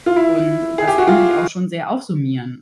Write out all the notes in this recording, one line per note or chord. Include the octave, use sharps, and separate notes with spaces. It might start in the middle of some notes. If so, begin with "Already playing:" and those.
F4
E4
G#4
G4
F#4
F4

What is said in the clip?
Und das kann sich auch schon sehr aufsummieren.